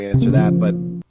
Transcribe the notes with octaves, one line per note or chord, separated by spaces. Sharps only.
C3
A#3
C#3
F3